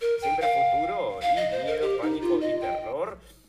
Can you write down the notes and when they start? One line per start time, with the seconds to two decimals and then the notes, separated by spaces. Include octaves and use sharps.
0.01 A#4
0.22 G5
0.41 F5
1.22 F5
1.37 D#5
1.52 C5
1.67 A#4
1.82 G4
2.02 D#4
2.22 F4
2.41 D#5
2.61 G5